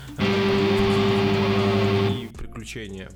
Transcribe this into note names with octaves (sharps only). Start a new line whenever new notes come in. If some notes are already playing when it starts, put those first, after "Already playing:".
G#2 G3